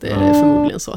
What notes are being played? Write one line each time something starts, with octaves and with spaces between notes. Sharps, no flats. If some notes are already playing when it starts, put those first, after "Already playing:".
D4